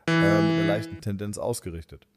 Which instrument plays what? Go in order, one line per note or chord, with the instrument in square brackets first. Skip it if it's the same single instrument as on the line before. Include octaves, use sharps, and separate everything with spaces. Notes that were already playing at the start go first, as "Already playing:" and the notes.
[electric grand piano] E3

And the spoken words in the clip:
äh, mit einer leichten Tendenz ausgerichtet.